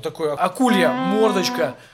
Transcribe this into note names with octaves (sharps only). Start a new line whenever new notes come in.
B3
C4
B3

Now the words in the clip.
такой акулья, мордочка,